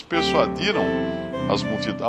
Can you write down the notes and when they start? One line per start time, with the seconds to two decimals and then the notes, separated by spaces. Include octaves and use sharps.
0.13 D2 C3 F#3 G4
0.72 E2 C3 F#3 C4 E4 A4
1.33 E2 C3 G3 D4 C5
1.62 D5